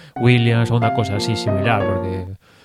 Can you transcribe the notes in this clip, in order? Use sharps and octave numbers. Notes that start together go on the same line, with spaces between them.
C3 F#5
F3 A#3
C3 F5
F3 A#3
C3 D#5
D5
F3 A#3 C#5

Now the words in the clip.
Williams o una cosa así similar, porque